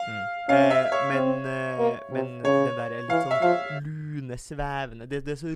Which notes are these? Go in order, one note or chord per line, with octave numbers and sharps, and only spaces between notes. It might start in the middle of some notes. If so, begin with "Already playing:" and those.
Already playing: F5
C#4 F5
E5
C#5
C4
A#3
C3
C#3 C#5
E3 F5
E5
F3 F5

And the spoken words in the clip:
Mm. Eh, men, eh, men den der er litt sånn lune, svevende det, det er så